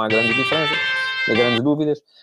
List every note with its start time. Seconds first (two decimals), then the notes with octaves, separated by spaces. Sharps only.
0.11 G4
0.31 G4
0.52 A4
0.73 C5
1.35 G4